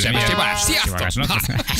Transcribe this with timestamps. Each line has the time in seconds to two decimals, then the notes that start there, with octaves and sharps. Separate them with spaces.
0.14 G#3 G#4